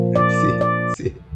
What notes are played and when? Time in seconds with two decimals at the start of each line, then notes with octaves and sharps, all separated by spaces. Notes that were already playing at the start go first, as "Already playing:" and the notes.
Already playing: A#2 F3 A#3
0.15 D5
0.61 D5